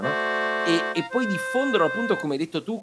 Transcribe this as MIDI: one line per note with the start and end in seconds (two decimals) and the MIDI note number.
0.02 0.92 57
0.02 0.92 66
0.02 0.92 72
0.02 0.92 74
0.95 1.06 77
0.95 1.06 82
1.11 2.21 72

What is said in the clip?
no? E, e, poi diffonderlo appunto come hai detto tu